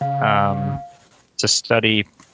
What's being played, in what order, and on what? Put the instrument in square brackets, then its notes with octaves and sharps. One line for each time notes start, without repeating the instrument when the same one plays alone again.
[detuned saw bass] C#3 [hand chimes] F5